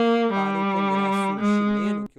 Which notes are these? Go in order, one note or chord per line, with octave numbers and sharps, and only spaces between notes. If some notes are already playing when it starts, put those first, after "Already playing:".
Already playing: A#3
G3
G#3